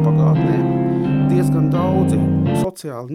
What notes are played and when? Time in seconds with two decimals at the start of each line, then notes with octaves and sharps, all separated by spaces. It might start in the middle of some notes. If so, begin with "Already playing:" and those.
Already playing: D#3 G3 A#3 C#4
0.34 C#3 F3 G#3 C4 E4
1.04 D3 G3 C4
1.74 F#2 D#3 G#3 C4
2.46 C#3 F3 A3 D4